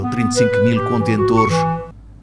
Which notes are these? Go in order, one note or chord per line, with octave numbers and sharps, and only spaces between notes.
B3
B4
G4
E3
F#4
C#6
E3